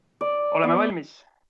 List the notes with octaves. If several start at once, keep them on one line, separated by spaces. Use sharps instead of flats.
D5
B3